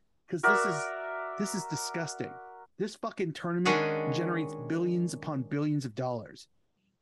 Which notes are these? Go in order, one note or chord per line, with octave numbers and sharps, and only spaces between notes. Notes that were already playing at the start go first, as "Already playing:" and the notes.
F#4 A#4 D5 E5
D#3 G#3 C#4 D4 F#4 G#4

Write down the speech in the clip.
because this is this is disgusting. This fucking tournament generates billions upon billions of dollars,